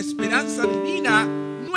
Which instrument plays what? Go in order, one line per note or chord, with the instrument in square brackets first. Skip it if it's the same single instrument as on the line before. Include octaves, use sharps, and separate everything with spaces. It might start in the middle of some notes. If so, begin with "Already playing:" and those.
Already playing: [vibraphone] D4
[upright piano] A3
G3
D3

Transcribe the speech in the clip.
esperanza divina no